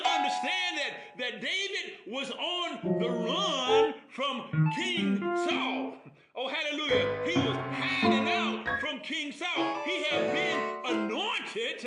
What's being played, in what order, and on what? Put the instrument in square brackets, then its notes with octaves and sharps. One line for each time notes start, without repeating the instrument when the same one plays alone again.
[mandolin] F#5 G#5 B5 D#6
[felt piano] F3 F#3 [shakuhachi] D#5
[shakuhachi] A4 [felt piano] G5 G#5
[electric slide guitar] D#3
A5
B3
G3
F4
C4
[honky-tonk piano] G#1 B4 B6
F#1 C3 C#4 F#5
A2 F4 B5
C#6 G#6 A#6
[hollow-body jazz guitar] E4 F#5 A#5 [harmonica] G#4 C#5
[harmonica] D5 [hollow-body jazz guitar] A5 B5
[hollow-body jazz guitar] A2 D#3 E3 [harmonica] A3 F#4 D#6 [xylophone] D5
[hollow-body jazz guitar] D3 D#3 B3 [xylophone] F#5
[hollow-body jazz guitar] A#4 E5 [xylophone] C6 D6 B6
[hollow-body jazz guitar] E4 G4 [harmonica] C5 [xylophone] A#5 F6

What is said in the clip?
understand that, that David was on the run from King Saul. Oh, hallelujah. He was hiding out from King Saul. He had been anointed,